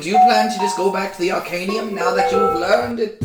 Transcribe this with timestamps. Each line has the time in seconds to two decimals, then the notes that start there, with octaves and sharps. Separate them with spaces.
0.14 F#5
0.59 A#5
1.69 G4
2.01 B4
2.19 G5
2.34 A#4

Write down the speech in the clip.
Do you plan to just go back to the Arcanium now that you've learned it